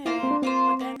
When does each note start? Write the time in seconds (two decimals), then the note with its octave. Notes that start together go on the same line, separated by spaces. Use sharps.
0.06 A#3 E4 F4 C5
0.23 C4
0.31 D4
0.42 A#3 C4 F4 C5
0.80 A#3